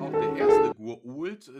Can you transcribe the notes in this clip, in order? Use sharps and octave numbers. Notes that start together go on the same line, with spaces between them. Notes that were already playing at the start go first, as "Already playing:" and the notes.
Already playing: D#3 G#3 C#4 F#4
A4
G#4
A4